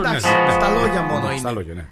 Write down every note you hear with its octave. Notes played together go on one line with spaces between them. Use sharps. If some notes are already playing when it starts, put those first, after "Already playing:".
F3 G#3 B3 F#4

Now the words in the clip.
εντάξει, ναι, ναι. στα λόγια Ναι, μόνο ναι, είναι. στα λόγια, ναι.